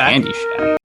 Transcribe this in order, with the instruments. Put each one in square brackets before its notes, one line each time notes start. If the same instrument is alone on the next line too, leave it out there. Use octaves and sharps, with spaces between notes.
[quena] A#4
[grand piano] D#4